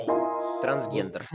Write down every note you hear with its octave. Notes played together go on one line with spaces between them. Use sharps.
E4 F4 A#4 D#5 G#5 C6